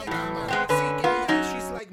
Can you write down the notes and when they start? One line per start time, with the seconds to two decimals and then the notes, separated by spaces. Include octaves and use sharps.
0.07 A2 E3
0.48 G#3 B3 C4
0.69 D3 C#4 B4
1.04 A#3 B3 F4
1.28 F#3 C#4 D#4